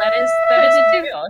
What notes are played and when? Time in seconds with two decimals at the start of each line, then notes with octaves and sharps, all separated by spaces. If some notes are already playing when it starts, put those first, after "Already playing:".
Already playing: E5
0.45 E5